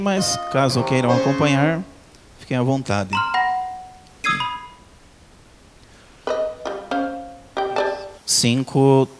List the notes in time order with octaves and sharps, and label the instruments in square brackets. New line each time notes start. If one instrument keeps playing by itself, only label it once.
[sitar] F4 D#5
D#2 C3
C#3 C#4 C5
[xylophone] A#5 C6 F6
F#5 B5 A#6
D#6 E6 G#6 C7 D#7
B5
[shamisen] B4 C5 D#5
G3 F4
C#4 C5 F5
G4 G5
G4 D5 A5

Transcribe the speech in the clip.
mas caso queiram acompanhar, fiquem à vontade. Isso. 5,